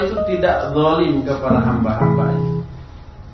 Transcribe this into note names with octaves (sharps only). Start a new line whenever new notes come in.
D#5
E2 G#2 A3 A#3 C4
C3 E3 G#4 B5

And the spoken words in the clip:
itu tidak zalim kepada hamba-hambanya.